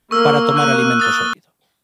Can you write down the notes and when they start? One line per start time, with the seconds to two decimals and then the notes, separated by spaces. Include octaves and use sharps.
0.11 A#3 C#6 E6 F6
0.56 C#6 F#6 D#7
1.00 D#6 A6 G7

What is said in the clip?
para tomar alimento sólido.